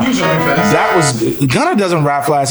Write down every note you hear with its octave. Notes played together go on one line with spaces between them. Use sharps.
C#5 A#5 D#6
B3 E4 E5
A4 D#5 F5 F#5 B5